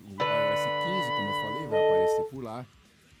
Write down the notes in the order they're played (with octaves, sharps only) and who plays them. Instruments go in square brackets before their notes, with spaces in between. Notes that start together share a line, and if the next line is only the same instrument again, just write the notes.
[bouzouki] D3 B4 [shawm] B5
[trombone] A4 [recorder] D#5